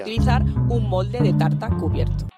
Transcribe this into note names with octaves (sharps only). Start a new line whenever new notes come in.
G#1 D2 C#3 G#3
C2 B2
D3 G#3 D4
F#2 F3
D1 G1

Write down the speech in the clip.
a utilizar un molde de tarta cubierto.